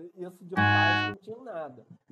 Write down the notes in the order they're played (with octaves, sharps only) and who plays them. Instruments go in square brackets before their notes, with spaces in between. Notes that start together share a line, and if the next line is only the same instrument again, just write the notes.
[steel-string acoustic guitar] G#2 [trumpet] F#4 [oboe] G#5